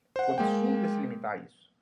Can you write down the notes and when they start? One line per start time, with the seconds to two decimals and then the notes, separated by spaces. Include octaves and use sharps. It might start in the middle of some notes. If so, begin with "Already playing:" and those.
0.16 C5 F#5
0.38 G#3 A#3 G5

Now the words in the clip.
O absurdo é se limitar a isso.